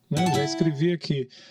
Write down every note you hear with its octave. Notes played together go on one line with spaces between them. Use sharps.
E4 F#5
A5
E4 E5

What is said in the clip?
Né? Eu já escrevi aqui: